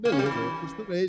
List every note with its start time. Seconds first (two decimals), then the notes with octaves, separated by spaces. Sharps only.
0.05 A#3
0.12 C#4
0.19 G3
0.26 E3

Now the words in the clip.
beleza. Eu acostumei